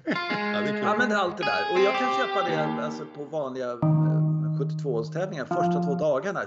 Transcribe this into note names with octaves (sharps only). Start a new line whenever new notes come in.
F4
G#3
G#4
C4
G4
D#2
D#3
F3